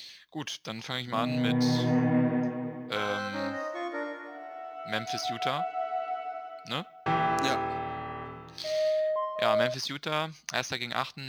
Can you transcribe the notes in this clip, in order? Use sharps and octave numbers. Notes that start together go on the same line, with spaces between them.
B2 D#3
C5 G5 E6 F#6
C#4 D#4
D#5
F4 C#6
D4 A#4
E5 F#5
D#1 E3 G4
D#5
C6
D#5